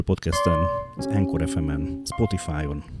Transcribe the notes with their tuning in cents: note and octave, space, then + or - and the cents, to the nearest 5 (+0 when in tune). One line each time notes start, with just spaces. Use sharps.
D5 -35 C6 +0
C#4 -15 G4 -30
F5 +0 C6 +15